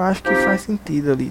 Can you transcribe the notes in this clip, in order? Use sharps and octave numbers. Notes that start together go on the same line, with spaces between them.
F3 C4 D#4 G4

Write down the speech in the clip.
acho que faz sentido ali,